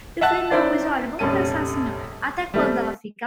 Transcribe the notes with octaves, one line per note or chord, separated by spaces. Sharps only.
E5 F#5 A5 F#6
C#4 D#4 E4 A#4 C5 D5
F1 A#1 G3 C#4 A5 D#7
G3 A3 C4